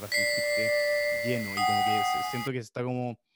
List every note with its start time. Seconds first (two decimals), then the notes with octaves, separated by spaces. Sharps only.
0.12 D5 B6 C7
1.57 F#5 G5 D#6 C7
2.21 G#5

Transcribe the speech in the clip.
para sentirte lleno y como que siento que se está como